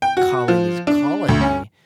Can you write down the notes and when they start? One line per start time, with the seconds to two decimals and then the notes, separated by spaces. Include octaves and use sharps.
0.02 G5
0.17 F#4
0.48 F3
0.87 D4
1.28 D2
1.41 C#4